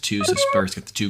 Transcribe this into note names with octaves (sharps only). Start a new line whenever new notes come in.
D#5
F#4
C#5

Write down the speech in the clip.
two, so Spurs get the two